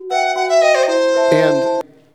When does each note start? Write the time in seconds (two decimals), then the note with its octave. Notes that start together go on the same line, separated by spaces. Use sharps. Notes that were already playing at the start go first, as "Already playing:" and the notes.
Already playing: F#4
0.10 B4 E5 F#5 G5
0.36 F#4 F#5
0.49 E5
0.61 B4 D#5 E5 G5
0.75 C5
0.83 D#5
0.88 E4 C5
1.14 B4 E5 A5
1.39 E4
1.65 A5